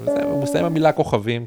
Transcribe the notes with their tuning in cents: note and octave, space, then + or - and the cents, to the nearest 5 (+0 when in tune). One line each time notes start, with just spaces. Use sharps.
D4 -45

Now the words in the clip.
וזה, והוא מסתיים במילה כוכבים,